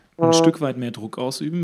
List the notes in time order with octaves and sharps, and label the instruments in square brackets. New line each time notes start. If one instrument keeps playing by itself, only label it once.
[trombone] E3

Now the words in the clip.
ein Stück weit mehr Druck ausüben.